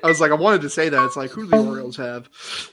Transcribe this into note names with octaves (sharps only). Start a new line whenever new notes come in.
B6
C#6
A3